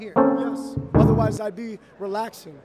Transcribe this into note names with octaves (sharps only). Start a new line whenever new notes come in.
A#3 C4 C#4 A4 C5
D2 A#2 D#3 G#3